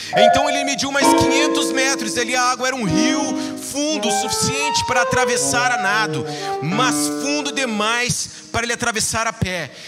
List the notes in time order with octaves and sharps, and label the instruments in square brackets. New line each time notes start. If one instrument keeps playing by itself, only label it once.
[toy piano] C5 D#5 F5 F#5
[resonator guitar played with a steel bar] C#4 E4 A#4 C5
[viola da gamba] C4 D#4 F#4
[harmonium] G#3
G5
A4
A#5
C5
B4
C#3
F#5
D#3
D3
G4
[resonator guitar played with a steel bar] D3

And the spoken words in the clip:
Então ele mediu mais 500 metros. E ali a água era um rio fundo suficiente para atravessar a nado, mas fundo demais para ele atravessar a pé.